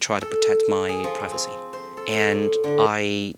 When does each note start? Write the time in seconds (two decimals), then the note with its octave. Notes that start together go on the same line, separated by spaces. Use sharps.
0.21 A4
0.89 G#4
1.04 F3
1.32 C4
1.73 C5
1.97 A4
2.32 A2
2.64 D3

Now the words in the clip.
try to protect my privacy. And I